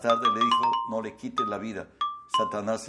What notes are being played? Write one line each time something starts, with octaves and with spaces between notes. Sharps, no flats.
D#6
D6
D6
C6
A#5
C6
D#6
D6
C6